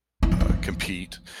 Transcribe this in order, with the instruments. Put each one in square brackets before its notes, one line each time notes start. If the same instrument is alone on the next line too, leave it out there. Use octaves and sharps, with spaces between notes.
[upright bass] E4
F3
E4
F3